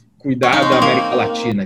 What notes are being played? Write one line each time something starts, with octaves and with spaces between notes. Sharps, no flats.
C#4
D#4
G#3
C4
A#3